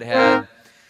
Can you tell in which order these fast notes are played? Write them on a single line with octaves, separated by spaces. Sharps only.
C5 C4 A#4 A#3 D#4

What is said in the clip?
had